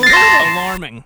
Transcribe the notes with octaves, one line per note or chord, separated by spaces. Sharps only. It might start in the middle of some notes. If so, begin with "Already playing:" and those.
A5 C6 A6 A#6 C7